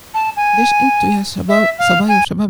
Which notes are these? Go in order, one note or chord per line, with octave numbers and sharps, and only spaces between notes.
A5
G#5
E5
F5
G#5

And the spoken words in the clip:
ليش أنتوا يا شباب صبايا وشباب